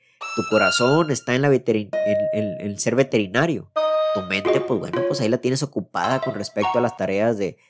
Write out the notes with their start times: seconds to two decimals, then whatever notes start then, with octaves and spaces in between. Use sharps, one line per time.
0.22 E6
0.54 F6
1.93 D#5
3.76 D#5
4.45 F4 F#4 G#4 D#5
4.93 F4 C#5
6.04 C6 E6
6.23 E5
6.61 F#5 A#5 C#6 C#7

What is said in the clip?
Tu corazón está en, la en, ser veterinario. Tu mente, pues bueno, pues ahí la tienes ocupada con respecto a las tareas de,